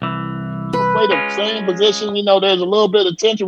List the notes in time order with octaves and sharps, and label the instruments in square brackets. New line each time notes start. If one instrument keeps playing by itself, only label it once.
[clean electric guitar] C2 E3
[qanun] B4
[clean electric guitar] G#3 C#4 F4